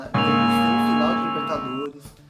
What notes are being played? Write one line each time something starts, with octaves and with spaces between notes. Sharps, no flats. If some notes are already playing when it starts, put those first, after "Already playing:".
G#2 C#3 A#3 G#5 C#6 E6 F7